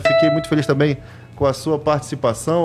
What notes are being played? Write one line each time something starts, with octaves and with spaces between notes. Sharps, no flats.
E5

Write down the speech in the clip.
Fiquei muito feliz também com a sua participação.